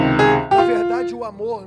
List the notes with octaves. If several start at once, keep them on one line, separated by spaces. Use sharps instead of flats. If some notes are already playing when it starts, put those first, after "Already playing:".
Already playing: C#2 C3 D#3
G#4
G4
F4